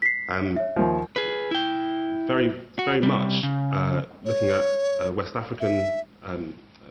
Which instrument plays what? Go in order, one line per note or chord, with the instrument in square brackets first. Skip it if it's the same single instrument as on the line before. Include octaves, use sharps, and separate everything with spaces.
[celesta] B6 C7
C#5 E5
[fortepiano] D#2 F3
[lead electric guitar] G#4 B4
E4 G5
F#4
C3 G3
C#3
[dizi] C#5
E5